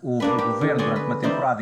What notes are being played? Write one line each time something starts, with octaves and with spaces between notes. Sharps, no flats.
A#3 D4 B4
G4
D3
B3 F#4 G#4 D5 G#5 C6
B4
E3 G3 D#4 E4 C5 D5